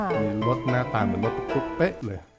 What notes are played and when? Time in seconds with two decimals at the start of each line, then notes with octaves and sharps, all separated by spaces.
0.10 A4 C#5
0.41 B2 E4 C6
0.68 C2 D3 B4 E5 F5 G5
0.96 G3 A#3
1.23 F4 G4 B4 F#5 G5
1.49 E4 A#4 B4 E5 A5 B5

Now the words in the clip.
มีรถหน้าตาเหมือนรถตุ๊กๆเป๊ะเลย